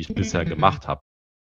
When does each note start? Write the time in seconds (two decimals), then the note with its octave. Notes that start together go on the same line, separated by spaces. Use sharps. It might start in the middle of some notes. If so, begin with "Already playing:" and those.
0.10 A3
0.16 A#3
0.22 A3
0.34 F3
0.46 E3
0.59 D3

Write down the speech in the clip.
ich bisher gemacht habe.